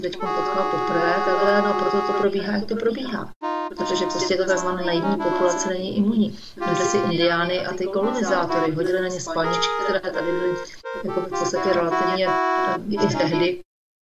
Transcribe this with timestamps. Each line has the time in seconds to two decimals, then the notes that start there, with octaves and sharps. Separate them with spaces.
0.20 A4
0.24 F#4 G#4
3.42 D#4 F4
3.78 D#4 F4
4.49 D4 E4
4.84 D#4
4.94 E4
5.02 C#4 D#4
5.19 D4 E4
6.61 F4 G4
8.02 C4 D4
8.25 B3 C#4
8.49 E4 F#4
9.43 G#4 A#4
10.14 A#4 C5
10.84 A#4 C5
11.08 G4 A4
11.32 F4 G4
11.55 E4 F#4
11.90 E4 F#4
12.26 E4 F#4
12.97 D4 E4
13.14 C#4 D#4
13.32 D4 E4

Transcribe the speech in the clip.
teď potkal poprvé, takhle, no proto to probíhá, jak to probíhá. Protože prostě to takzvaná naivní populace není imunní. Vemte si indiány a ty kolonizátory, hodili na ně spalničky, které tady byly jako v podstatě relativně eh, i tehdy